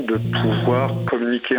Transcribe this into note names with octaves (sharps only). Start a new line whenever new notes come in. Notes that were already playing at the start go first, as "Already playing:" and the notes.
A#2
F3
A#2
E3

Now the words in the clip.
de pouvoir communiquer